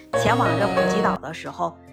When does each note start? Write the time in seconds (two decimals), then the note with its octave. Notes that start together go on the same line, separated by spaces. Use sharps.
0.13 A#2 C#5
0.29 C#4
0.45 C2 D#5
0.61 F#3
0.77 D#3 C#5